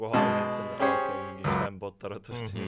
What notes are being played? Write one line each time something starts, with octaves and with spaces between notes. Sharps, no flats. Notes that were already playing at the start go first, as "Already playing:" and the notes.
B2 G#3 A5
C#4 G4 G#4 C5 C#5
C#2 F#2